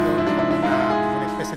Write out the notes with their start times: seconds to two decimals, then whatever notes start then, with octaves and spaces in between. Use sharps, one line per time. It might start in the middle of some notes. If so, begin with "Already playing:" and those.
Already playing: G#2 F3 G#3 E4
0.18 E4
0.26 G#2 F3 G#3 D4
0.39 E4
0.51 E4
0.62 G#2 G#3 F4
0.71 E4
0.80 F4
0.90 G#4